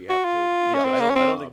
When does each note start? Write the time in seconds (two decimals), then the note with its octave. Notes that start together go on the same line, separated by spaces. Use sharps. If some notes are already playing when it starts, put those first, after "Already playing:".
0.10 F#4
0.24 F4
0.74 C#4
0.85 C4
1.00 A#3
1.10 C#4
1.16 C4